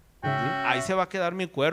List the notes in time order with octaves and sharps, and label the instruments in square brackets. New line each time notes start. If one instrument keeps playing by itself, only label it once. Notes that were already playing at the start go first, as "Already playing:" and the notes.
[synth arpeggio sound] G#2 C#3 [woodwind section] C#4 E5 [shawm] F#4 [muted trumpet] G5